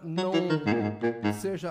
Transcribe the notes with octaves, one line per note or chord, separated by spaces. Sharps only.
F#3
E3
D#3
G#2
A#2
G#2
A#2
G#2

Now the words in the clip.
não seja